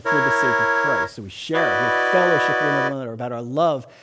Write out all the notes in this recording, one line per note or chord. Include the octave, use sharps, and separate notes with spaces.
E4 A#4 C#5
E4 F#4 B4 D5 D#5